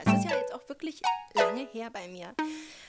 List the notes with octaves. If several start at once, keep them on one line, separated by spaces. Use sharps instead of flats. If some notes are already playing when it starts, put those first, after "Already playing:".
A2 G3 A3 G5 E7
B4 C#5 A5
F#5 G#5 A#5
G#4 B4 D5 E5 A5 A#5
D#4